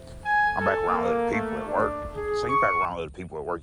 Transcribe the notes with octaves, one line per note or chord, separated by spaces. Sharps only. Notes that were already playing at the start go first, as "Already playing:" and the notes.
G#5
A4
A#3
A3
D4
G#4
C#6